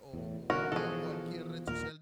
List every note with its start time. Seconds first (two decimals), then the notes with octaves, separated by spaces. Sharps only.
0.13 E2 A2
0.50 B2 D3 E3 C#4 F#4 A#4
0.72 B2 E3 F3 G#4 A4
1.67 D#2 A#2 A#4